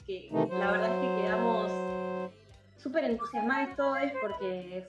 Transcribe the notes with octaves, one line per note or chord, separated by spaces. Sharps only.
C3 D#3 E3 A3 D#4
F#3 C5
D6
G#5
A5
F#4
B5
F5
C5
B5
B4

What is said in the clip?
que la verdad es que quedamos súper entusiasmados todos porque